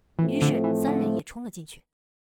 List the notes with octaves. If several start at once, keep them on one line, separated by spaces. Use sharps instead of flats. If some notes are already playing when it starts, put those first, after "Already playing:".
A2 E3 F3 A3 C4
D3
E3
D3